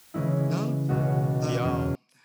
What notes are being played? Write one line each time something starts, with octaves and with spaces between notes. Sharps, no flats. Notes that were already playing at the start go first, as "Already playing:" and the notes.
C#3 E3 G#3 C#4 E4
C#2 B2 G#3 C#4 F#4
E2 B2 G#3 C#4